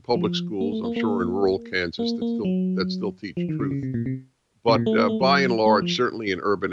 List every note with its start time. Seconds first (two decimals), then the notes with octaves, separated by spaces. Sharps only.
0.15 F3
0.61 A#3
0.72 A3
0.84 A#3
0.96 A#3
1.99 A#3
2.22 A#3
2.45 F#3
3.37 F3
3.49 D#3
3.60 C#3
3.71 C#3
3.83 C3
3.94 A#2
4.06 C3
4.69 C3
4.75 A#2
4.86 A3
4.98 A#3
5.09 A3
5.21 F#3
5.66 A3
5.82 F3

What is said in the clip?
public schools, I'm sure, in rural Kansas that still that still teach truth, but uh, by and large, certainly in urban